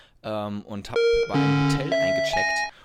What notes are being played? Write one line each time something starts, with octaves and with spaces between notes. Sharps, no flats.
A#4
D3 C#4
E5
G#5 A#6